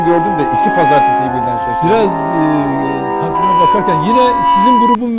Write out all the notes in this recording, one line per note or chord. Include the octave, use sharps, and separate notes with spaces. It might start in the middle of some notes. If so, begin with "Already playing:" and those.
Already playing: C4 E4 G4 G#5
G#3 C#4 F#4
C4 F4 A5
G#3 C#4 E4 G4 A#5
G3 B3 E4 G4
B3 D4 F#4 B5
A#5
A#3 C#4 F4 B5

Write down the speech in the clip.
gördüm de iki pazartesiyi birden şaşırdım. Biraz e, takvime bakarken yine sizin grubun